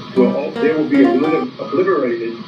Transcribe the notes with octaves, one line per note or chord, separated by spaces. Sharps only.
G3
A#3
C#4
F4
G4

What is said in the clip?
will all, there will be obliter- obliterated